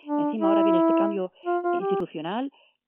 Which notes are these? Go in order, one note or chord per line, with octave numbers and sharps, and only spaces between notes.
D4
E4
F4
F4
G4